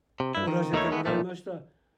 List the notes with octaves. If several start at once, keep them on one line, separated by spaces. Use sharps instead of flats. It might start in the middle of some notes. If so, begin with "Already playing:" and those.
C3
G2 E4
D#3
D#2 D#3 A3 D#4 E4 C#5
G#3 A3 B3
B1 E2 A#2 D#3 A3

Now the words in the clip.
おらせてもらいました。